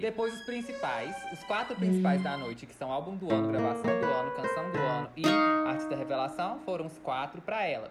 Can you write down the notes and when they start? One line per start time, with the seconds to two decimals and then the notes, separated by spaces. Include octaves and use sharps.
0.14 G#6
0.60 C#5
0.90 G5
1.38 B5
1.76 F#3
2.10 C6
3.30 A2
3.58 A#3
3.84 A#3 C#5
4.03 B4
4.44 A#4 C5
4.74 D3 B4
5.24 D#4 F5 C#6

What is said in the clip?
Depois os principais, os quatro principais da noite, que são álbum do ano, gravação do ano, canção do ano e artista revelação, foram os quatro pra ela.